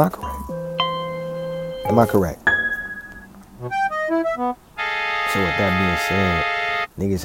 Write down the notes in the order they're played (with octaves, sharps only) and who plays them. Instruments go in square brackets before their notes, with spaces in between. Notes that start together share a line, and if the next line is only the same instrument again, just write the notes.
[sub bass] C#2 [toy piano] B5 C#6 D6
[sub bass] E3 [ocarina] C5
[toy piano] F5 [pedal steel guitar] C6
[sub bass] G2 [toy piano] G#4 B4 G#5
[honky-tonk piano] G#6
[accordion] B2
G5
D#5
E4
E5
B3
[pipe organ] G#4 A4 D#5 F5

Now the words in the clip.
I correct? Am I correct? So with that being said, niggas